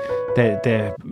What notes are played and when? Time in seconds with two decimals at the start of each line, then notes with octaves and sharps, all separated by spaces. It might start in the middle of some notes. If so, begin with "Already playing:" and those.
Already playing: C#5
0.09 B4
0.28 B4
0.43 E5
0.71 C#5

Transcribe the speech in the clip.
da, da